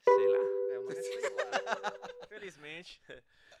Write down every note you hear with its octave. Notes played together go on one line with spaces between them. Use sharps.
G4 G#4 B4